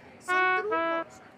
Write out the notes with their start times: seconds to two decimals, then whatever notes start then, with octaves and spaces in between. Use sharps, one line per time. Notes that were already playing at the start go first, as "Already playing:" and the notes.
0.29 F#4
0.71 E4